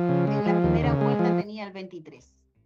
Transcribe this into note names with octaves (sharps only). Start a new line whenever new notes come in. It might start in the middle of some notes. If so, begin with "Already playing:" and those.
Already playing: F3
C#3
G#3
F3
D#2
C#3
G#3
F3